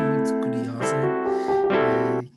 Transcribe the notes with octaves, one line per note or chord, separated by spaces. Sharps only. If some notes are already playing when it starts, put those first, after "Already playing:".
Already playing: A3 C4 E4 A4
G3 C4 E4 A4
F#4
G4
G4
G4
G3 C4 E4 F#4 A4